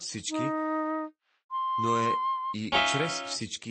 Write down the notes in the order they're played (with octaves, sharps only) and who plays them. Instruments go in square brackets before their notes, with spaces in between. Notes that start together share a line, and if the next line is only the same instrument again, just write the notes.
[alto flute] D#4
C6
[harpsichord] C#4 D#4 F4 E5